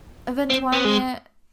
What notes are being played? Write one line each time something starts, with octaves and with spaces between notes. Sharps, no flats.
C4
B3
G#3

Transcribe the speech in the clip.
ewentualnie